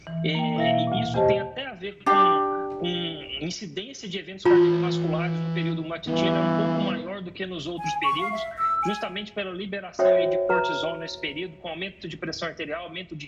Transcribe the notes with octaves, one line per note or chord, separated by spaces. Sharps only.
E3
A#3 G5
B2 E4 E5 F5 A#6
D2 A#2
E2 C#3 G4 C5 D#5 A5
D4 G4
E3 F4 A5 A#5
E3 G3 B3
G#5
C#6
F5
E5
E6
G#5
F#4 C5 C#5 E5 F#5 G5
B4 A#5